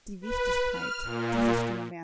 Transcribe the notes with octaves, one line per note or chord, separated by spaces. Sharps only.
B4
F6
A#2